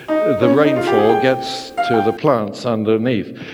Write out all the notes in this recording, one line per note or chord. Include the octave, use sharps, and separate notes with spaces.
D#4
C#4
D#4
F4
G4
G#4
G5
F5
G5